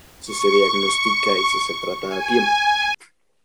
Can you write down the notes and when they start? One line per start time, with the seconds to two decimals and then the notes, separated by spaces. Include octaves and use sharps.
0.25 C#6
2.08 G#5